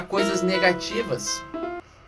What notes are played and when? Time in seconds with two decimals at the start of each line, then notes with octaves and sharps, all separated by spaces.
0.17 E4 A#4
0.54 B4
0.91 C5
1.27 C5
1.54 E4
1.63 F4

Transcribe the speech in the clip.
coisas negativas.